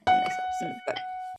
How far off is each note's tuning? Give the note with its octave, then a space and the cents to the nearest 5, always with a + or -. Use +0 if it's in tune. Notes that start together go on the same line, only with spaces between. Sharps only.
F#5 +0